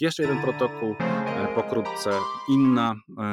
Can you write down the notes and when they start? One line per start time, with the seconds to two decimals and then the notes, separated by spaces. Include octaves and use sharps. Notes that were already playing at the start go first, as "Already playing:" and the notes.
0.22 D3 E4 A#5 A6 D#7
0.99 C#3 F3 G#3 A3 C4 C5
1.26 F3 G#3 A#4 D#5 D7
1.85 G4 A#5 B5 D6
2.11 B5 C6 D6
2.65 C#4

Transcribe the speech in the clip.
Jeszcze jeden protokół, e, pokrótce inna